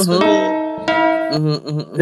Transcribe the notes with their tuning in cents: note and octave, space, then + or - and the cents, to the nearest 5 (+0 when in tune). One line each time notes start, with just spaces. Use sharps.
D#4 +15 A4 +0 E5 +0
E4 -35 F5 +0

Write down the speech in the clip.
escolher. Uhum, uhum,